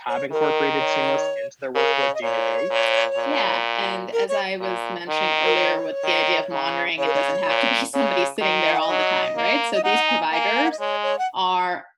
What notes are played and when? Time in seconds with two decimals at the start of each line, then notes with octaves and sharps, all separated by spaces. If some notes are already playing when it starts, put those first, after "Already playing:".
0.09 C#5
0.32 D#3 A#4
0.80 C#5
1.75 C#3 A#4
1.98 C#5
2.14 D#5
2.22 A#2 C#5
2.71 A#2
3.17 A#2
4.13 A#4
4.29 C#5
4.60 A#2
5.08 D#3
5.45 A#4
5.56 C#5
6.04 D#3
6.51 C#3
6.98 C#3 C#5
7.06 A#4
7.14 C#5
7.47 A#2
7.94 C#3 C#5
8.41 D#3
8.65 D#5
8.73 F#5
8.81 D#5
8.89 F#3
9.36 A#3
9.74 D#5
9.84 D#4 F#5
10.08 G#5
10.32 A#3 G#5
10.55 G#5
10.64 F#5
10.72 D#5
10.79 G#3 C#5
11.03 C#5
11.19 F#5